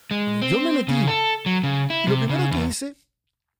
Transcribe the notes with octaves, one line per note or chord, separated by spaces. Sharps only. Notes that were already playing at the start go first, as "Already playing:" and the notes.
G#3
C4
C#3
A4
F#3
C#3
E4
C3
C#3
E2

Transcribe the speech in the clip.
Bueno, yo me metí y lo primero que hice